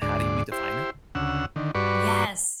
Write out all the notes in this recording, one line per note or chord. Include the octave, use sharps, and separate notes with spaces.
D2 G#2 D5
E4 G4 C5
D2 C#3 F#5 E6
D3 D#3
G2 F#4 B4 D5 C#6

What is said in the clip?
how do we define it? Yes,